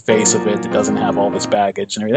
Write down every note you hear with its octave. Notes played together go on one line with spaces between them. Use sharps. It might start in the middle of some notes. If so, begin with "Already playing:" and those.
A#2 F#3 A#3
F3
A#2
F3
F2 G#3 C4
D#3
F2
D#3
A#2 C4 D#4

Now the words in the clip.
face of it that doesn't have all this baggage and everything.